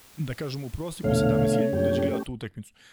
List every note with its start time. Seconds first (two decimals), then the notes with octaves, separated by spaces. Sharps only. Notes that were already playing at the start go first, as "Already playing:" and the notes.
1.04 A#1 E2 B2 D3 A3 C#5 F5
1.73 A#1 F#2 A3 C#4 G4